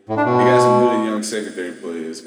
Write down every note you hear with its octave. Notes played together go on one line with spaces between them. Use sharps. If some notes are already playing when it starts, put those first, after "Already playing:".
A2
D4
B2